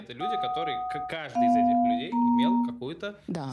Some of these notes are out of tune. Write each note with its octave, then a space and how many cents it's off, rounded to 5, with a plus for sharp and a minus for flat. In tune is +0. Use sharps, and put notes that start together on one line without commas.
F#5 +0 D#6 +0
B3 +0 F5 +0
B3 -40 A#5 +0